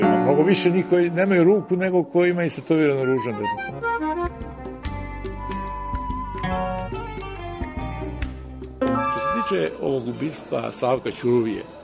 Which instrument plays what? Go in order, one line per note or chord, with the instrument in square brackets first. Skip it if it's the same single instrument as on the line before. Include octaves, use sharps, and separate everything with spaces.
[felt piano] F#3 D4 F5
[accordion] F6
B5
G#4
A#5
G5
C#3
A#4
D#4
F4
[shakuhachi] B5
[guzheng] F#3
[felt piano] A#2 C4
[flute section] C#5 A5 D6 [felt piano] E6